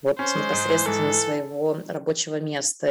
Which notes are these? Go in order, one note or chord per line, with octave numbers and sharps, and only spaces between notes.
C#4 C5
G#3
G#2
E3
G#2 A4
E3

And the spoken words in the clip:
вот непосредственно своего рабочего места.